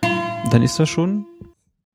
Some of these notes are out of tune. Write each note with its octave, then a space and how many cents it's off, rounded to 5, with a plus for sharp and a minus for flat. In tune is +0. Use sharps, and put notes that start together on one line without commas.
F4 -40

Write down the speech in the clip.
dann ist das schon